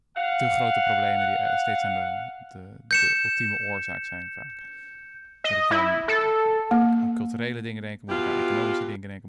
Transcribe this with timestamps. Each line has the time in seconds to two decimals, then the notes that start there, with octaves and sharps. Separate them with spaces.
0.16 F5 F#5
2.91 G6 C#7 E7
5.44 D#5
5.71 E4
6.08 A4
6.71 A#3
8.08 B2 E4 F4 G4